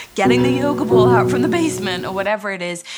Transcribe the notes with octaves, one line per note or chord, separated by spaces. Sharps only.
B2 F#3 B3 F#4
B2 F#3 B3 F#4